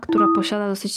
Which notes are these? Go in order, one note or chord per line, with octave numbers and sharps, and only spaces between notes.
E4
D#6
E4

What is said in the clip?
która posiada dosyć